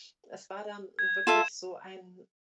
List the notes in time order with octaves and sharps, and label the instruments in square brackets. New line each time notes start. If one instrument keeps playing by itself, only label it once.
[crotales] G#6
[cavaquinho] F4 A4 E5 [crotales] E7